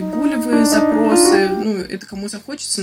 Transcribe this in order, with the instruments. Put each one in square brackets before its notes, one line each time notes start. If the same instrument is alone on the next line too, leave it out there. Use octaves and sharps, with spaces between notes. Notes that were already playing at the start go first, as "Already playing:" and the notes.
Already playing: [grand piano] D#4
D#4
D4
D#4
D#4
F4
F#4
G4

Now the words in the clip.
булевые запросы, ну, это кому захочется.